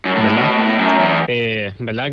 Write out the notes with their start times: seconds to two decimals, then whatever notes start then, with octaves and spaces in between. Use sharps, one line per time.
0.05 F#2
0.15 A2
0.37 B2
0.57 A2
0.79 F#2
0.99 E2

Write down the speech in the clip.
¿Verdad? Eh, ¿Verdad?